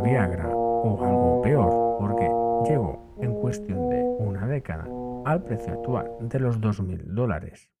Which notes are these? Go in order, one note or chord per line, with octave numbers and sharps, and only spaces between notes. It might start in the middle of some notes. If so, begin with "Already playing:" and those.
Already playing: B2
A#2
B2
A#2
A#2
G#3
B3
B2
A#2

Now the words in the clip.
Viagra o algo peor, porque llegó en cuestión de una década al precio actual de los 2.000 dólares.